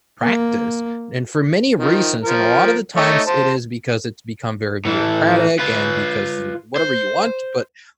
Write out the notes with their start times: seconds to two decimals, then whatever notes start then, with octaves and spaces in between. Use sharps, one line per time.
0.21 A#3
1.77 D#3 F3
2.23 F3 A#4
2.96 A3 D#4 C#5
3.27 C5 A5
4.85 A2 E3
5.59 F4 B4
6.76 C5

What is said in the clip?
practice. And for many reasons and a lot of the times it is because it's become very bureaucratic and because whatever you want but